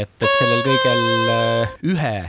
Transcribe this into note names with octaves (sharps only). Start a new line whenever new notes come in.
C#5
C5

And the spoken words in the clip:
et, et sellel kõigel ühe